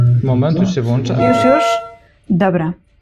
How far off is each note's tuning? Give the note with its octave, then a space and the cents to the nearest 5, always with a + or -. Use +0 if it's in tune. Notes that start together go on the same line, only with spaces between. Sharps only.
A#4 +0 F5 -45